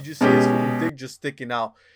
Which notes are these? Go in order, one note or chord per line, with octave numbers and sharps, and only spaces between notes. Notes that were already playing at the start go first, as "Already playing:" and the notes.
B2 G#3 C#4 G4